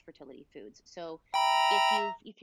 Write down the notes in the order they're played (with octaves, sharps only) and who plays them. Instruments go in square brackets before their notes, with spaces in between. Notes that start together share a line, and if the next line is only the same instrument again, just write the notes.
[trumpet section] E5 A#5 [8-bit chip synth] G5 B5